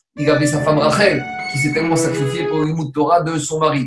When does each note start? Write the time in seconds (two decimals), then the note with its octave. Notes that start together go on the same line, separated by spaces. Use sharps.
0.21 D5
0.58 D2
1.03 F#5
1.40 C#7
1.75 E3
2.15 G#4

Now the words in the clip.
il avait sa femme Rachel, qui s'est tellement sacrifiée pour le Torah de son mari.